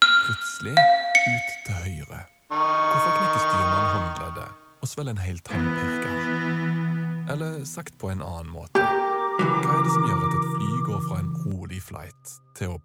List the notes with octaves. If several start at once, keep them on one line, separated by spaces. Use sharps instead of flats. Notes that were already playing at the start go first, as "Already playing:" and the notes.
F6
F5
C#7
D#3 C#6
E3 B3
G4 A#4 D6
C#3 E3 F#3